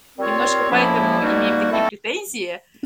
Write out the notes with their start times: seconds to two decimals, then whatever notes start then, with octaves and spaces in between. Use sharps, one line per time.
0.18 G3 C4 F4 A#4 C#5
0.69 A2 F3 A#3 C#4 E4
1.20 B2 G3 A#3 D#4 F#4
1.71 A3 C4 E4 A4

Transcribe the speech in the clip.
немножко поэтому имеем такие претензии,